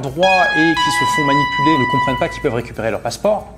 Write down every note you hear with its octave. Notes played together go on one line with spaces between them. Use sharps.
G#5
B5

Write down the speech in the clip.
droits et qui se font manipuler, ne comprennent pas qu'ils peuvent récupérer leur passeport?